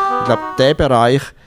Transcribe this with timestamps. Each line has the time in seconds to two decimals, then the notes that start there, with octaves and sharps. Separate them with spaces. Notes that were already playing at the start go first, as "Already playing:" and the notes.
Already playing: G4
0.09 B3
0.26 D#4
0.41 F#4
0.56 B3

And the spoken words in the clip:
Ich glaube, diesen Bereich